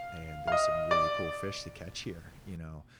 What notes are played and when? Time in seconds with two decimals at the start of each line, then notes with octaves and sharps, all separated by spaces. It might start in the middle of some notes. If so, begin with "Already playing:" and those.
Already playing: F5
0.47 F5
0.52 D#5
0.91 D5